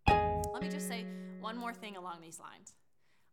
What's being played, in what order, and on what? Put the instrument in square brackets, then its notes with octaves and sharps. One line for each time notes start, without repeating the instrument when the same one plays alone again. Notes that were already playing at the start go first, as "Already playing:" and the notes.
[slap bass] G#1 E2 B3 [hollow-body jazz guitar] G#4 D#5 G#5
[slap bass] F#3